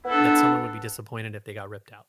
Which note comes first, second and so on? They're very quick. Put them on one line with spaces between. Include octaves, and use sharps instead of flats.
B3 E4 A4 D4